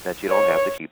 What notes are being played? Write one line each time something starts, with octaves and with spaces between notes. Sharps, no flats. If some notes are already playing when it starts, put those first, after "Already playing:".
C#5